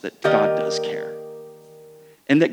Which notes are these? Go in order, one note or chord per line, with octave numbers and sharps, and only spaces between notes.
D#3 A#3 G4 A#4 D5 D#5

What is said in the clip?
that God does care and that